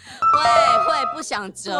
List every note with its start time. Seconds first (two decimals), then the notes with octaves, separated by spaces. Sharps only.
0.22 E6
0.34 D6
0.45 F5
0.56 E5
0.68 D#6